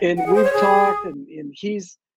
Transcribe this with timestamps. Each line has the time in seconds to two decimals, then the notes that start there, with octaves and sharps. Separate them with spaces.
0.17 F#5
0.26 G#4
0.35 C5
0.44 C#5
0.53 G#4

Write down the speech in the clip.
And we've talked, and, and he's